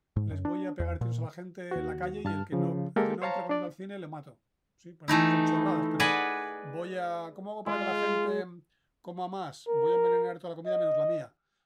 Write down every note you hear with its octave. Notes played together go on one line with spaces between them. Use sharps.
G#2
F#2
D4
E2
A#2
D#2 F#4
G2 A5 F6
C#3 F3
G#3 A#3 G4 A4 A#4
C5 C#5 F5 A5 A#5
D4 D5
E3 A3 D#4 E4
G#4 B4 D5 D#5 F#5 G#5
G#3 F4
A#4
D#5